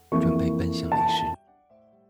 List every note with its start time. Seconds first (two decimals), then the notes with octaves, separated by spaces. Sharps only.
0.12 F2 E3 A#3 E4 C#6
0.92 A5